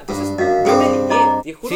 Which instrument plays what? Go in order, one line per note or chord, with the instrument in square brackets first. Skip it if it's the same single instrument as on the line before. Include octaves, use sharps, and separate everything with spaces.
[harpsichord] G2
[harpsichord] F#2 [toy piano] D#5 F5
[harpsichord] G2 C4 D5 [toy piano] G#4 A4 G5
[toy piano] D#5 A#5 D6